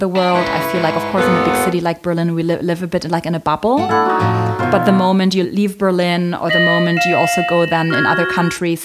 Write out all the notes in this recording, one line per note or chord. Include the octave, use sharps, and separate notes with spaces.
D4
G#2 C#3 E4 B4 C#6
G#2
D#2 B3 F4 A4
A3 F#5
A3 D4 E4 A4 F#5
F#3 D#4
F2 A2 F3
B2 D#3 F4 C5
D#5 A#6 B6 F#7
F5 E7
F#4 F6 G#6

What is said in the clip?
the world. I feel like, of course, in a big city like Berlin, we li live a bit like in a bubble. Mm. But the moment you leave Berlin, or the moment you also go then in other countries